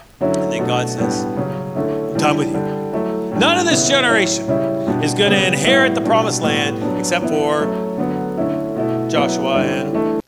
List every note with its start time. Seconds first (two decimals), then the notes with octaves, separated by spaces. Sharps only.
0.21 D3 F#3 C#4 E4
0.59 B2 A3 D4
0.98 A2 G3 B3 D4
1.36 C#3 F#3 C#4
1.75 D3 A3 C#4 E4
2.15 C#3 E3 G3 D4
2.54 D3 G3 D4
2.92 F#3 A3 E4
3.31 A2 G3 D4
3.70 C#3 E3 B3 E4
4.09 A2 F#3 C#4 E4
4.48 C#3 G3 C#4 E4
4.87 B2 G3 D4
5.26 C#3 G3 B3
5.65 A2 G3 B3 E4
6.04 B2 G3 D4
6.42 A2 G3 B3
6.81 F#3 B3 D4
7.21 E3 B3 E4
7.60 F#3 A3 C#4
7.98 D3 F#3 B3
8.37 D3 A3 C#4 E4
8.76 B2 A3 E4
9.15 F#3 B3 E4
9.53 D3 G3 C#4 E4
9.93 E3 A3 D4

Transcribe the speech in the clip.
And then God says, I'm done with you. None of this generation is going to inherit the promised land except for Joshua and